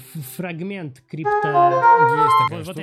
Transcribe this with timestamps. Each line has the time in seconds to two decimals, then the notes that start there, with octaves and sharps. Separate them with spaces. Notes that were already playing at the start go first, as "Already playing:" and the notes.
1.25 G#4
1.41 G#4
1.53 F4
1.70 C5
1.82 A#4
1.97 A#4
2.15 A4
2.27 C6